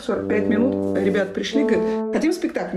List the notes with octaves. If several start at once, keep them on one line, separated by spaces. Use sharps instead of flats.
G2
A3